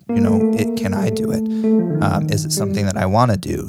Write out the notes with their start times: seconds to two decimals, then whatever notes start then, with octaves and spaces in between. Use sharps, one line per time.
0.09 A#3
0.25 A3
0.40 A3
0.56 A#3
0.97 G3
1.02 A3
1.64 A3
1.79 F3
1.90 D3
1.95 D#3
2.57 G3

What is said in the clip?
You know it can i do it? Um, is it something that i want to do?